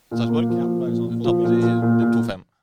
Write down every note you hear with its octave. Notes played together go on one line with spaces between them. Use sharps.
A#2
A#3
F3
F3
A#2
A#2
F3
A#2
A#2
A#2
A#2